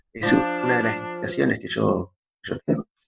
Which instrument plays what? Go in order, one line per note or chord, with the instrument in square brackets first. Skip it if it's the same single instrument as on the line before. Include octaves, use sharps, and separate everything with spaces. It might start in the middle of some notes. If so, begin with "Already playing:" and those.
[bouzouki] F3 [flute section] D4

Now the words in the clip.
es una de las inspiraciones que yo, yo tengo.